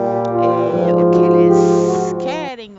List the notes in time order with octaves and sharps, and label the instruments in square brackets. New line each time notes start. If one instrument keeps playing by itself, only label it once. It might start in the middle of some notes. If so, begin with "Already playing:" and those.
Already playing: [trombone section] A#2 G3
F4
G#2 F3
F#4
G4
F#4